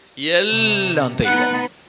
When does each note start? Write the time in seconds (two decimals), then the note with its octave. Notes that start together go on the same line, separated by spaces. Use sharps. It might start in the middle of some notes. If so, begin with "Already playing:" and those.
0.49 C3
1.25 B3 D#4 F#5